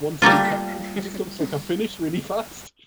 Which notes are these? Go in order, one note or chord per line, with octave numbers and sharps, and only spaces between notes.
G3 A3 A#3 F4